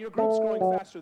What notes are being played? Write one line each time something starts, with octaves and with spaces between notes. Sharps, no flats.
A3
F#3